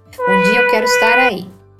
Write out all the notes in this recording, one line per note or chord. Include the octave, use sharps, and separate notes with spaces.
B4
B4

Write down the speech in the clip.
Um dia eu quero estar aí.